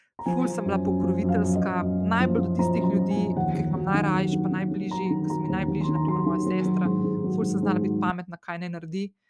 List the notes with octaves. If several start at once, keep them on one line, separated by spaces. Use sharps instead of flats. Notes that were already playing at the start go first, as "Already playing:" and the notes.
A#5
F3 G#5
F3
F#2
F#2
F3
F#2
F5
F#2
D#5
F#2
F#2
F#2
F3
F3
F3 A#5
F#2
A#5
F3
G#5
F3
D#2 F#5
D#2
F#3
D#3
F#3
D#3
D#3
D#3
F#3 A#5
D#3
F#3 A#5
D#2
D#2
C6
D#3
A#5
F#3 C6
D#3
F#3
F#3
G#2
G#2
F#3
G#2
G#2
F#3